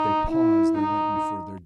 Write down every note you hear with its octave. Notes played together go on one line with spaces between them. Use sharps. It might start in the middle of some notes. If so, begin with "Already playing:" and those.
Already playing: D#4
E4
D#4